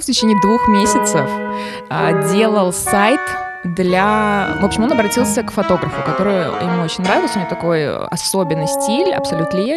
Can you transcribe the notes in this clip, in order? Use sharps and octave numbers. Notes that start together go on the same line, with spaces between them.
B4
G#3
G3 D#4 G#4
F#4 D5 F#5
D#2 C#5
F#5
D#2 D#4 E4
A#3 A#4 D#5
D#2 G#3 G#5
E4
F#4
C#3
C3
A3
G#2
A#3
E3 A3 A#3 F#5
A5
C#4
D5